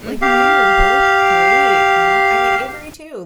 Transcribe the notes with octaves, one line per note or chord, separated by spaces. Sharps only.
G4 F5